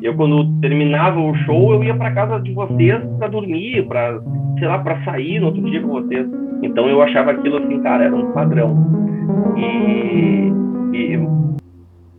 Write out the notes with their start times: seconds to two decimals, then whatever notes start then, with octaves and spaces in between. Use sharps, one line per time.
0.11 D#3
1.15 D#3
1.31 C#3
1.49 B2
2.70 B2
2.87 A#2
3.74 A#2
4.26 C#3
5.30 E3
5.47 G3
5.64 A#3
5.81 B3
6.33 C#4
6.51 B3
6.69 A#3
6.86 B3
7.37 C#4
7.64 B3
7.89 B3
8.16 A#3
8.35 D#3
8.41 E3
8.59 D#3
8.76 E3
8.94 G#3
9.22 E3
9.29 G3
9.37 G#3
9.45 A#3
9.62 A#3
9.80 G#3
9.97 G#3
10.05 G3
10.14 E3
10.23 G3
10.49 B3
10.75 B3
11.08 E3
11.18 D#3
11.36 C#3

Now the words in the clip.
Eu, quando terminava o show, eu ia para casa de vocês para dormir, para, sei lá, para sair no outro dia com vocês. Então eu achava aquilo assim, cara, era um padrão. E, e